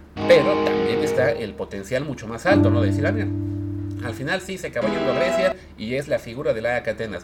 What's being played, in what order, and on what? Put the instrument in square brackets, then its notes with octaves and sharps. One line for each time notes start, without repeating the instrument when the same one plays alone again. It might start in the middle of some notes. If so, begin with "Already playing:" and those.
[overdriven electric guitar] G#2 F#4 [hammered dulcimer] D#3 G#3
[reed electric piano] G2 D4 E4
[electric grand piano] G#3 E4 [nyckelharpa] B3 G4 [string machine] E5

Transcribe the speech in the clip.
pero también está el potencial mucho más alto, ¿no? De decir, ah, mira, al final sí se acabó yendo a Grecia y es la figura de la Atenas,